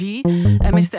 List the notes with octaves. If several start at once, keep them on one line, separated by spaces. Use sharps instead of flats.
F3
G#2
D1
F3